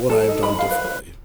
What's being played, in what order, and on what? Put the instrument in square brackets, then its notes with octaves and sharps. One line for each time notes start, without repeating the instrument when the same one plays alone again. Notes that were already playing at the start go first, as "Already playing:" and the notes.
[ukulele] A4
D#4
B5
F5
B4
B4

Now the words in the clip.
would I have done differently?